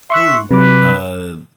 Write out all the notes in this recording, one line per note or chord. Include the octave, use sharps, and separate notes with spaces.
E5 C6 C#6 F#6
C3 F#3 B4 D6